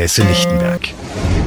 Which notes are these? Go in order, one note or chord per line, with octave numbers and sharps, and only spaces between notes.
F3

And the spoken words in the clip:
S. Lichtenberg.